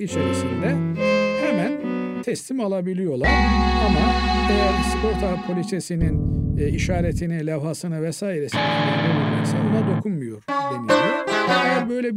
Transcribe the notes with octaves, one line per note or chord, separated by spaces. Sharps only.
F#2 C4 A4
E3
G#3 C5
D4
F#3 B3
C2 G3 G#3 A#3 B3 F#4 G#4
D1 G1 E2 D3
A2 D3 E3 D5 G#5
C#4
D4 E4 C5
G#3 E4 G4
F3 B3 C#4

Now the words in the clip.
içerisinde hemen teslim alabiliyorlar. Ama eğer sigorta poliçesinin e, işaretini, levhasını vesairesini filan görürlerse ona dokunmuyor deniliyor. Eğer böyle